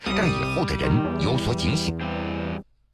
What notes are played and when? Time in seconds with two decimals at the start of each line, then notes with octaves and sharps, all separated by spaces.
0.06 C2 G3 D#6
0.83 D#3
1.05 E2
2.01 G2 G3 C4